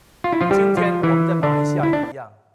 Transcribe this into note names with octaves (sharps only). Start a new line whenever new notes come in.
F4
E4
F3 F4
G3 G4
F3 F4
E3 E4
D3 D4
E4
D4